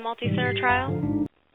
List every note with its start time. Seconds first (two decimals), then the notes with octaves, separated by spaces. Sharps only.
0.24 G#2 B2 E3 G3
0.43 G4 C7
0.68 G1 F#2 F5 A#5
0.86 G#2 D3 F3
1.03 G#1 G#2 D4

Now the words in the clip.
multi-center trial?